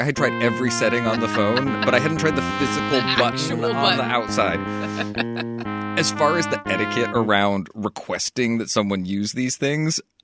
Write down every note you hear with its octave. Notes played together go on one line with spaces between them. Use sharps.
A#2 C5
F4
A#2
G#2 D#4
G#2 C4
G2 C4
F2
G2
G2
G#2
G#2
C3
C3
A#2
C3
A#2
A#3
C4
G#2
G2
G2
G#2
A#2
G#2 C4
D4
G#2 F4
A#2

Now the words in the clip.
I had tried every setting on the phone, but I hadn't tried the physical The button actual on the outside. As far as the etiquette around requesting that someone use these things,